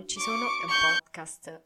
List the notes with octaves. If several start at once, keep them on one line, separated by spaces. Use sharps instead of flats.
C#6 D6
C#6 G6